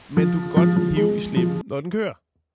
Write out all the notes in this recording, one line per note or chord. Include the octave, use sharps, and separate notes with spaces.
F3
F3
F3
G#3
F3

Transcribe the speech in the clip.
Men du kan godt hive i slippen, når den kører.